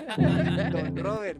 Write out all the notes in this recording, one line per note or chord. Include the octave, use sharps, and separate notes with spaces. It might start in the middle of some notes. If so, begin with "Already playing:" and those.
G1 F2 C3 F3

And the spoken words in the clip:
Don Robert.